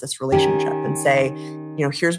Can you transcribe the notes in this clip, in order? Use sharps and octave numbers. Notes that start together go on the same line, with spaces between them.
D#3 C#4 G4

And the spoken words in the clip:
this relationship and say, you know, here's